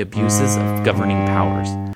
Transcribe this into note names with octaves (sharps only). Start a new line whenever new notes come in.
G#2
G2